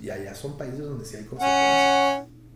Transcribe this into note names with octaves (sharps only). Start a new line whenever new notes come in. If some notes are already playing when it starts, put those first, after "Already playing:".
C#4 F#5